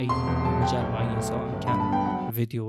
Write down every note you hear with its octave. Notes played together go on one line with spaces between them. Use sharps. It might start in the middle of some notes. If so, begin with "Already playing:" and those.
Already playing: C3
E1 C6
E2
F#3 A5
F#3 G5
B1
A2
A3
F#3
G1
G2 B5
A5
B3 G5
F#3 F#5